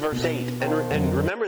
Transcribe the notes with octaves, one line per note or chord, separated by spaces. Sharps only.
B2
D#3 F3
F2 D3 F#3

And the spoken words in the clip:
verse 8. And, and remember